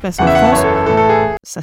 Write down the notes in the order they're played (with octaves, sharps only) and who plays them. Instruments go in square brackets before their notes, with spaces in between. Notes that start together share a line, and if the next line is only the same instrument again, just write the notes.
[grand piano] E2 C#3 E3 F#5
E5
F#5
A5
F#2 E3 C#5
A4
A4
E3 A4
A2
A4
G#4